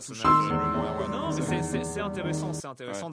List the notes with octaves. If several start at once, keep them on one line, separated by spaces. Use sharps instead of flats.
D#3 C6 E6
E2
E2
G3
D#3
E2
E2
G3
D#3